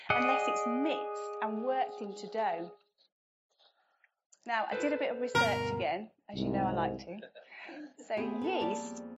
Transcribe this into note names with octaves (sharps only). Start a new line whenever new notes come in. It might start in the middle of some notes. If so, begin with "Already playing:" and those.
G#4 D5 D#5 F#5
A4 B4 C5
D2 G2 B2 A#4
C2 G#2
D#2 B3 C4 G4 G#4
A4 B4
F2 G3 A#3 D5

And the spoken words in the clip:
unless it's mixed and worked into dough. Now, I did a bit of research again, as you know I like to. So yeast,